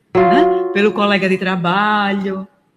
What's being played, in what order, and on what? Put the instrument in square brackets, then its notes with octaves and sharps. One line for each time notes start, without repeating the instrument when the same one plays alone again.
[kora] F#3 F4